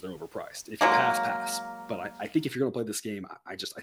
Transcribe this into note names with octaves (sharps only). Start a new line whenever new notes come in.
F#3 G#3 A#3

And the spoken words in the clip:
They're overpriced. If you pass, pass. But I, I think if you're going to play this game, I, I, just I